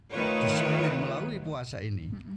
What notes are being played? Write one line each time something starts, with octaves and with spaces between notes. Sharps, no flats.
D#3 A3 F4 B4 C#5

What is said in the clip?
disiplin melalui puasa ini,